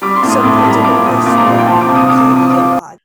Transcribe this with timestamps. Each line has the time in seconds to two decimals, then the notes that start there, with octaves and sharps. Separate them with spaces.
0.02 G3 D6
0.16 C6
0.23 A2
0.29 D#6
0.44 A2 D6
0.58 A5
0.64 G3
0.71 A#5
0.84 F3 D6
1.06 A#2 D#6
1.26 A#2 D6
1.37 A#5
1.47 F3 C6
1.58 G5
1.67 F3 A5
1.81 D6
1.88 C3
1.95 D#6
2.09 C3 D6
2.29 F3
2.36 D#6
2.50 F3 D6